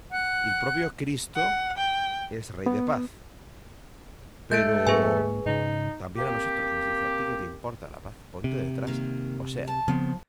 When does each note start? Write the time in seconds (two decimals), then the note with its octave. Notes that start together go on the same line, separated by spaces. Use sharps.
0.11 F#5 F#6
1.36 F#5
1.78 G5
2.66 B3
4.52 G#3 A3 G6 A6 D7
4.87 G#2 G#3 A#3 G#4 B4 G#5
5.46 G#2 C#3 D#4
6.18 A#3 C4 G4
8.44 C3
8.87 D#3 A#3
9.67 A5
9.88 C#3 F3 B3 C4